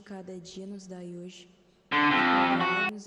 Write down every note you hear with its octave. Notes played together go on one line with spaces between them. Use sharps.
D3
F2
F#4